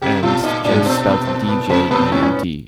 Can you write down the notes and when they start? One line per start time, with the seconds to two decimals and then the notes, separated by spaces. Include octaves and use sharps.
0.02 C3 G4
0.23 B2 F4
0.43 A#2 D#4
0.65 A#2 D4
0.85 B2 C4
1.07 B3
1.27 C4
1.49 B3
1.70 C3 C4
1.91 B2 B3
2.12 A2 C#4
2.23 C#4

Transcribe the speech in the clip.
And Djent spelled D J E N T.